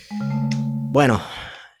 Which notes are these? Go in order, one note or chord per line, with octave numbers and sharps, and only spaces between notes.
G#3
C#3
A3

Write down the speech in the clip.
Bueno,